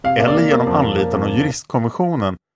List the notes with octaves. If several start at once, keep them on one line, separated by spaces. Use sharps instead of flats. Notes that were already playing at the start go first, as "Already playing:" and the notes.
C3 F5
A#3
D5
A#3
A#3
F2
F2
A#3
F2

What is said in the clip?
eller genom anlitande av juristkommissionen